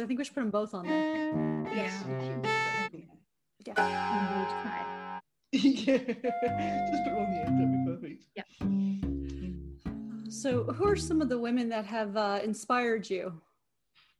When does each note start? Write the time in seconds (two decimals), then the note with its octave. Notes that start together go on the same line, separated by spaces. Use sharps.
0.85 D#4
1.33 D#2
1.68 A4
2.05 C3
2.45 A4
3.76 F#2 G#4 G5 F#6
6.25 F5
6.48 G1
7.43 G2 C3
8.61 C#3 G3
9.03 C#2
9.86 C#3 A3
10.51 A2
10.85 D#2 E4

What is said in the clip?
I think we should put them both on there. Yes, Yeah. we should. Good Definitely. idea. One on each side. yeah. Just put it on the end. That'd be perfect. Yeah. Mm. So, who are some of the women that have uh, inspired you